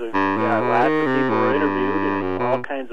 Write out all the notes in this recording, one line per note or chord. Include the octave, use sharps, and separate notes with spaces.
G2
A2
B2
D#3
C3
A2
G2
F#2
B2